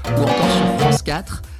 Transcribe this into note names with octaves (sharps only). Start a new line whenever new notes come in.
E2 A#2
G3 B3 D4 C5 G#5
F3 F#3 A#3 C#4 F4
C#3 A3 A#3 F#4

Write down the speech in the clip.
ou encore sur France 4.